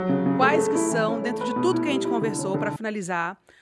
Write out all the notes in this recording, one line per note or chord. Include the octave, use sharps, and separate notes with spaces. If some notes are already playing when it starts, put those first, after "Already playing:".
Already playing: F#3
C#3
C#3
A3
A3
E4
E3
C#4
A3
B4
B2
E4
G3
E4
D3
C#4
D3